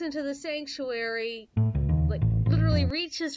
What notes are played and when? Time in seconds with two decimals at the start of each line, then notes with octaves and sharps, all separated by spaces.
1.57 A2
1.75 C#2
1.89 D#2
2.22 A1
2.46 A1
2.72 F2